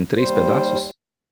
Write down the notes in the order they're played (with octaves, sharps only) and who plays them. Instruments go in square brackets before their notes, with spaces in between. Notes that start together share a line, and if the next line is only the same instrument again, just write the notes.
[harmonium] D#2 G3 C5